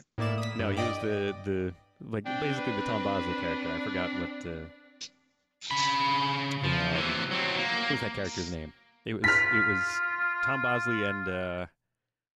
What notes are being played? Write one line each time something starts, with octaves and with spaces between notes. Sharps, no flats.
A2 A#3 E4 D5 E7
D#6 B6
G2
D5 D#5 G5 D6
C4 D4 G5
B4
C#3 B5
F3
C3 E3
F#3 C4
A#3
F4 F6 B6